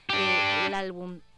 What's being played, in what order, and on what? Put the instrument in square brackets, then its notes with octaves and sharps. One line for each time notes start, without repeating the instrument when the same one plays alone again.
[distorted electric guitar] D4 G4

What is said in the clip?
eh, el álbum